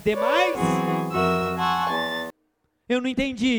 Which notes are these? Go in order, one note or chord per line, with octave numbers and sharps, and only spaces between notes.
B4 C#5 D5
E3 F#3 B3 C4 F#4 G#4
F2 F#4 A#4 E5 E6
F#5 G#5 A5 C6 C#6 E6
E2 A6